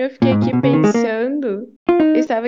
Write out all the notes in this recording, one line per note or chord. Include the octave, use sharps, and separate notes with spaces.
A#2
G#2
A#2
B2
C#3
D#3
G#3
A#3
F4
D#4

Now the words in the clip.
eu fiquei aqui pensando, eu estava